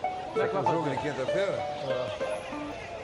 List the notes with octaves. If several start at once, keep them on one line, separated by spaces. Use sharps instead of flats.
F#5
A4
A5
A5
D5
F#5
C5
C5
D4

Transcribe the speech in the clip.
Como é que vai O jogo fazer? de quinta-feira?